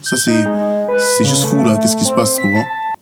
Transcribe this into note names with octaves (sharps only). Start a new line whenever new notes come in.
G6
D#4
G#3
B4
C#3
A3
A3
C4
B6
A5